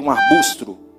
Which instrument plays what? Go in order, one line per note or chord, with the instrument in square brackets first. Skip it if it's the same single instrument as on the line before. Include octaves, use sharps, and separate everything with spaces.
[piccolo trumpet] G5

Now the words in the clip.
um arbusto,